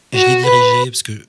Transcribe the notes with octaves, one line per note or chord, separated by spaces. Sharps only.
F#4
B4